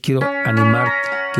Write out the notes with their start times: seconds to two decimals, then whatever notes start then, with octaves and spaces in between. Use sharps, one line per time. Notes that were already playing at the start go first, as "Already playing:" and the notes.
0.21 C#4
0.57 C#4
0.86 A#5
1.12 F#5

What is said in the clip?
quiero animar que